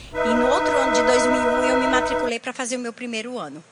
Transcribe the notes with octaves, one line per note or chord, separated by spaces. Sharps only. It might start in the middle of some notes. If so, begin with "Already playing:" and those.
D#4 B4 E5